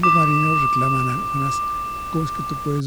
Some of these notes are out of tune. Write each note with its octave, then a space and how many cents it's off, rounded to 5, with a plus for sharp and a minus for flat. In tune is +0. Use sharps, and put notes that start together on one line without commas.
D6 +15